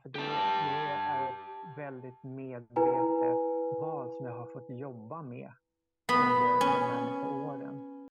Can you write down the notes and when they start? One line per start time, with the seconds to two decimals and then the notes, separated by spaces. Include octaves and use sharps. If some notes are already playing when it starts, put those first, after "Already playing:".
0.16 G4 A5
2.76 E4 B4 G#5 A#5
6.09 B3 B5
6.61 C#4